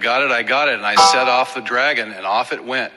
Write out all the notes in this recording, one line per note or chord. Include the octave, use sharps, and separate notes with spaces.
B4 G5 B5 D6 E6